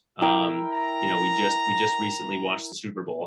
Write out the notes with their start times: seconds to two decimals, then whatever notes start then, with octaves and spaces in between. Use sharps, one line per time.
0.22 E4 A#4 G5
0.73 A#5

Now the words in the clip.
um, you know, we just we just recently watched the Super Bowl.